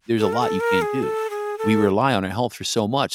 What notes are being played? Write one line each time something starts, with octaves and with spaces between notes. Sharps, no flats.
A4
A#4
A4
A#4
G#4
A4
G#4
A4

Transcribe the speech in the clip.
There's a lot you can't do. We rely on our health for so much.